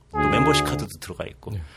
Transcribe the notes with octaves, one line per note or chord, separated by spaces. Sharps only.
D2 G#4